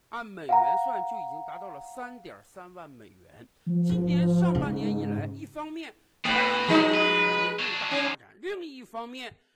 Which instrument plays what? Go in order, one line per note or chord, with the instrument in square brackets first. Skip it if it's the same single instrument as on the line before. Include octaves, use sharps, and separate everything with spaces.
[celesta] F5 F#5 A#5
[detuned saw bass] F3
[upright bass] G#1
[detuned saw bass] G#2 [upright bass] C#3
[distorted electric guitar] B2 [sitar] A3 B4
[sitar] F3 G#3 D#4
[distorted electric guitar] B4
F#3 D4
[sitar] C#4 [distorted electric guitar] F4 G#4